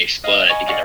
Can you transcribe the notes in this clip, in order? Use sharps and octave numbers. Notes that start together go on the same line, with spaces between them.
D#5 F5
G#5 B5 C#6 A#6
D5 D#5 F5 F#5 C#6